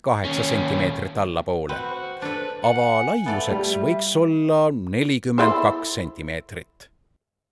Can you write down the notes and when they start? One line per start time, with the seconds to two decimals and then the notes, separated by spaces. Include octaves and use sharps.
0.25 D#2 C#4
1.69 C4 F#4 B4
1.90 C5
2.22 D4 A4 B4
2.64 F#5 G#5
3.26 B3 F4 A4 D5 E5
3.51 G3
5.38 E4 A4 C5